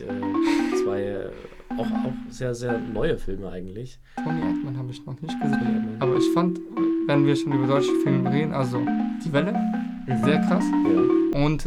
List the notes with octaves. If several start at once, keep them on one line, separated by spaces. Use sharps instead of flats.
B3
D4
E4
D4
B3
F#4
B3
A3
B3
B3
B3
B3
D4
B3
A3
B3
A3
F#4
E4
E4
E4
D4
B3
F#4
E4
F#3
A3
B3
D4
A3
B3
F#3
A3
B3
A3
F#3
A3
B3
D4
D4
E4
F#4
E4